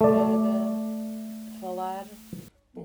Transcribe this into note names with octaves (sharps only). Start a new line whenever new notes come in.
A3 D5